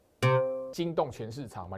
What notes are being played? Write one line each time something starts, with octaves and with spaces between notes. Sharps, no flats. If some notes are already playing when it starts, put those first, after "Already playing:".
C3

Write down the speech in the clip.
惊动全市场嘛。